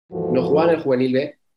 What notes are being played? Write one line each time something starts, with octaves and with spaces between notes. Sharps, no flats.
D#2 G#2 E3 F3 F#4 A4